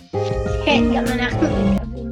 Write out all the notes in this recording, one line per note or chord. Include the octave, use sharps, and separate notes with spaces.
G#2 G4 G#4 D#5
A#3
D2 A2 G3 C#5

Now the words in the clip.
כן, גם אנחנו מקווים.